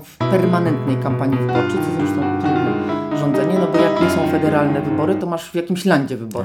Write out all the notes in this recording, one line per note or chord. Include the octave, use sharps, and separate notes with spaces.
B2 E4
G#3
B2
B2
B2
B2
F#4
G2 F4
D#3
G2
G2 F#4
D#3 F#4
F4
G#3
D3 E4
D3 D#4
G3 D#4
G3 E4
D#4
G3 E4
E4
F#2 F4
D#3
G#3
D#3
G#2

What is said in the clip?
w permanentnej kampanii wyborczej, co zresztą utrudnia rządzenie, no bo jak nie są federalne wybory, to masz w jakimś landzie wybory.